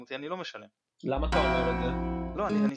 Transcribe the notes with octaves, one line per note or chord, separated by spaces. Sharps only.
A#1
F2 E4 F#4 G5
G#3